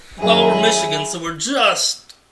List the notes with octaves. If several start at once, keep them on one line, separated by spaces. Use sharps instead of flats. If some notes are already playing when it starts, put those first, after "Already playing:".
F#2 D#3 F#3 E4 G#4